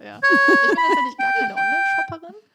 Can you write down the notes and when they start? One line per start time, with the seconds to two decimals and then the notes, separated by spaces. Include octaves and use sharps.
0.23 C#5
0.78 B5
1.19 G5
1.56 G5